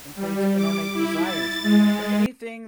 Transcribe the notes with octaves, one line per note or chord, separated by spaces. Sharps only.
G3
D6
E4
A6
G#3